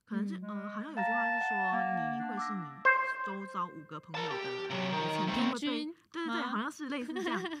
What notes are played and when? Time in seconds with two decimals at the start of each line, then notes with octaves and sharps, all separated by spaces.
0.40 G#3
0.97 F5 A5 A#5 A#6
1.41 F#5
1.72 A#3
2.19 D4
2.37 D6 E6 A#6
2.85 C5
4.15 A#4 A5
4.31 G4
4.70 C3 F#3
4.91 D#3
5.28 A3 C4